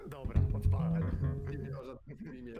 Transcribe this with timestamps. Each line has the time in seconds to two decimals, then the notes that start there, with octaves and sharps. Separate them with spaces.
0.25 G#2
0.35 F#2 C#3
0.50 G#2
0.65 F#2
0.79 E3
0.91 G#2
1.01 F#2
1.07 E2
1.13 F#2
1.22 E2 C#3
1.38 F#2
1.52 E2